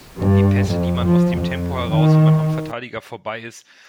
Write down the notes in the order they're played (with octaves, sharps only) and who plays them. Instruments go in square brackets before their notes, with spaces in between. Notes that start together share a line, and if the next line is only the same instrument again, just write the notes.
[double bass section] G2
F2
F3
F2
D#3